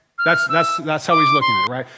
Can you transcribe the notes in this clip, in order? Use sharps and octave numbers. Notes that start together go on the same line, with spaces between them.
F6
E6
D6
C6